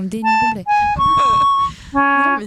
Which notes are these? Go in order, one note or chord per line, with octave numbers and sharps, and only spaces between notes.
A5
G#5
C#6
C#4